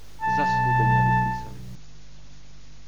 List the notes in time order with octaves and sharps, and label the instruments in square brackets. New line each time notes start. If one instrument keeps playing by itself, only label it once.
[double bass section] B1 [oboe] A5